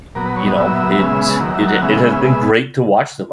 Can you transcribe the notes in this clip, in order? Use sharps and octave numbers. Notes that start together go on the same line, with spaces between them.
A#2 F#3 B3 A#4
B4
C#5
D#5
A#2 F#3 B3 E5
C#3 G#3 B3
D#3 F#3 A#3
E5
F#5
C#3 G#3 B3 E5
E5
B2 G#3 B3 E5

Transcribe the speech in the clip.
you know it, it it has been great to watch them.